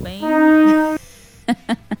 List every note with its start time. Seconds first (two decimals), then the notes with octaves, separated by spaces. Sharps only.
0.23 D#4